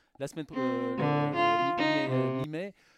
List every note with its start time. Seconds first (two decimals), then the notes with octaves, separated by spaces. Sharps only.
0.53 C4
0.98 D3
1.36 F4
1.78 D#4
2.10 C3